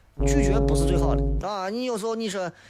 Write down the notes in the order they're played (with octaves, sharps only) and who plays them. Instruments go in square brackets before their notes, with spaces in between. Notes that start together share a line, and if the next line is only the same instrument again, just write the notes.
[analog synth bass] G#1 [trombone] C#3